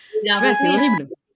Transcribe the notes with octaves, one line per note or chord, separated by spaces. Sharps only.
G#5
B5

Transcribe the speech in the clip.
Tu vois, c'est horrible.